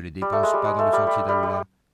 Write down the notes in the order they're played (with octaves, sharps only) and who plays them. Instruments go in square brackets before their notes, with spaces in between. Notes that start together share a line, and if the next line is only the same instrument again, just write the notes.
[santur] G3
A3
G#3
G3
G#3
A3
G3
G3
G3
G3